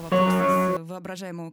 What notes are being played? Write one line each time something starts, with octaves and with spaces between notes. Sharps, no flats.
F#3 C#5
F#2
F#3